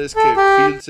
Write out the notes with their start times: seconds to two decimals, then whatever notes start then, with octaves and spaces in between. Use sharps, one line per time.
0.16 A4
0.37 G4